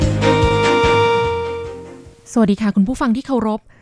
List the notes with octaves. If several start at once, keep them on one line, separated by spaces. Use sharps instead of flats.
A#4 D6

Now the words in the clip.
สวัสดีค่ะ คุณผู้ฟังที่เคารพ